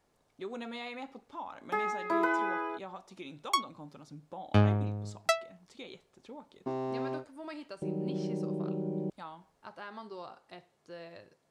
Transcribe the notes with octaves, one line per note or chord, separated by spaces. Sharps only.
G#4
E4
B4
C#6
G#2
E5
C3
D#3 F#3 G3